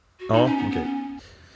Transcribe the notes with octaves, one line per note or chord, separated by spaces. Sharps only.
F#4
D#4
C#4
B3
B3
C#4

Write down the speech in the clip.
Ja, okej.